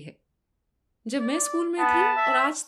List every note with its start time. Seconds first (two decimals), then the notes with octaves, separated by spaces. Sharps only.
1.19 D5
1.78 B3 A5
2.17 E5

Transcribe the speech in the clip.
है। जब मैं स्कूल में थी और आज